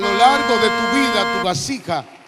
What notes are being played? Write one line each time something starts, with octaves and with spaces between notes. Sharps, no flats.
A#3 C6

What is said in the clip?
lo largo de tu vida, tu vasija